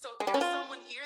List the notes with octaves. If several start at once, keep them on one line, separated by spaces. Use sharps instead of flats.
G#3
G3
C#4
F4